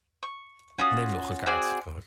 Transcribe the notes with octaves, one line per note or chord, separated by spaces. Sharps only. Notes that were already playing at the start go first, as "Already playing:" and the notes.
C#6
C#4 F4 F#4 D#6
C4 F#4 G#4 D5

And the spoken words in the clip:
Neem nog een kaart.